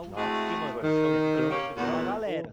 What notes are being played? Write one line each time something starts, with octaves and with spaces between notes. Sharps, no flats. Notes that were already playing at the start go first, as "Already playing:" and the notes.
G#3 A3 C4 E4 F#4 G#4
D#3
A#3 C#4 G4
E2 A#2 B3 F#4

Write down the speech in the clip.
os. Nossa, porque, mano, eles um devem ter pedido pra uma galera, porra.